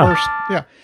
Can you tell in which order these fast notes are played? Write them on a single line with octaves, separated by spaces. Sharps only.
A5 F6 A6 D6